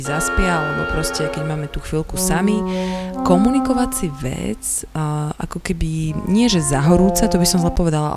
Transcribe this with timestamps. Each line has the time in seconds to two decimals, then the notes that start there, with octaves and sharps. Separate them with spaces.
0.06 F2 C#3 A#4 C#5
2.06 F#3
3.10 C4
6.07 G#3
6.27 A#5
6.47 F4
6.81 F3
7.54 C4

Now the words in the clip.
zaspia alebo proste keď máme tú chvíľku sami komunikovať si vec, ako keby, nie že zahorúca, to by som zle povedala,